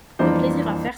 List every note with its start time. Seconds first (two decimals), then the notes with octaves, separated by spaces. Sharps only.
0.19 F2 E3 G3 A#3 D4 C5